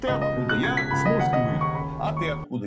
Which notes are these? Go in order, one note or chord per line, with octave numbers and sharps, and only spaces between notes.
C#2 D#5
D#5
B2
F#6
C#2 G#6
B6
C#2 B5
D#5
D#2 F#5
D#5
D#2
C#6
C#3 B5
D#2
C#6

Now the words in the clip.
Ты откуда? Я с Москвы. А ты откуда?